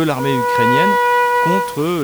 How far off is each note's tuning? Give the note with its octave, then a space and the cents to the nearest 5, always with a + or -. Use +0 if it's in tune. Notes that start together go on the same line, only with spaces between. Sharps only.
B4 -25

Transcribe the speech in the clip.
l'armée ukrainienne contre